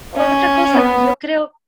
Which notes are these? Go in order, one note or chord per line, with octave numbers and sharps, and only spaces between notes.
C#4
B3